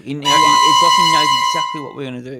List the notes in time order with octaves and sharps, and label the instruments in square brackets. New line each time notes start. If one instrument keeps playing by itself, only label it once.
[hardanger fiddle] B5 C6